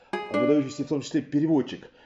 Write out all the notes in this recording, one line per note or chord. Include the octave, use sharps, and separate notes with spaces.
G#4
D4